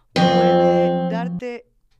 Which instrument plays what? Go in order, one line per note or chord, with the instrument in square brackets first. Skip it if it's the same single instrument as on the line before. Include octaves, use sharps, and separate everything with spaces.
[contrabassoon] F2 [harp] F3 F#3 C#4 [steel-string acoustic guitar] C4